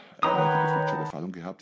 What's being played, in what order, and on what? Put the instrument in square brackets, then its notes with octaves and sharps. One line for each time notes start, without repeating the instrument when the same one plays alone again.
[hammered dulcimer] D#4 B5 [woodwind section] B4 C#5 [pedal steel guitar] G5 A#5 D#6
[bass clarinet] D#3 [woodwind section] B4 C#5 [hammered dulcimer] F#5
[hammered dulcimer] A5